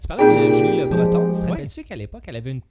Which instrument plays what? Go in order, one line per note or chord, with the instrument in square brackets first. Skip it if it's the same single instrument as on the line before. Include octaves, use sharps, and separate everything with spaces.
[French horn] A#2 [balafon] C4 D#4 G#4 [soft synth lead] G4 [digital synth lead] G5
[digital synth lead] F3 [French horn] G#3